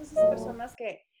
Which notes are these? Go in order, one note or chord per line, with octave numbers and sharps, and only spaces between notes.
A#2 F#3 A3 D#5